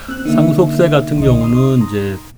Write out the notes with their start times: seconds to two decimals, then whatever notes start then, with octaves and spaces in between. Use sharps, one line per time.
0.08 C4 E6 F#6
0.25 D3 A#3 D#4 E5
1.18 B1 D3 D#5
1.41 C6 D#6
1.81 A#5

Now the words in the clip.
상속세 같은 경우는 이제